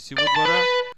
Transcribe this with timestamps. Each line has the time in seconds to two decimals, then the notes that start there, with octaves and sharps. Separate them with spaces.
0.18 D5
0.27 B5
0.36 A5
0.45 B4